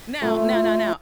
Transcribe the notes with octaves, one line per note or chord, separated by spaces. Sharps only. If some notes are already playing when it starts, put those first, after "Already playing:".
A3 F4
F4